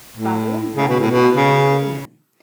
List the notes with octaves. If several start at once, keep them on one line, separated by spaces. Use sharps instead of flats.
A2
C#3
B2
A2
B2
C#3